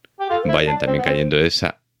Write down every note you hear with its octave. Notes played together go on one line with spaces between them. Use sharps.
G4
F4 A4
E4 C5
D5
D4
D5
C4 C5
B3 B4
C4 C5